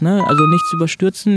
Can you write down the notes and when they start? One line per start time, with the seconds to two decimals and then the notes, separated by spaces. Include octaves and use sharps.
0.20 B5
0.29 E6
0.38 D#6